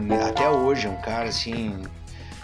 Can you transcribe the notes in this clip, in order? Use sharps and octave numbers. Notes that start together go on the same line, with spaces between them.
E4 A4 C#5 G5
F5 A5 B5 C#6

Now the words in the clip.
até hoje, é um cara assim,